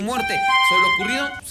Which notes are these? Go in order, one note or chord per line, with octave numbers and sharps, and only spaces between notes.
G5
C6
F#5